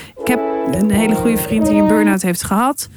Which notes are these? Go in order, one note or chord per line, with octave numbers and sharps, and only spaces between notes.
C#4 E4 G#4 A4 B4
D#3 F3
D#4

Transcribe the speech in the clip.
Ik heb een hele goede vriend die een burn-out heeft gehad.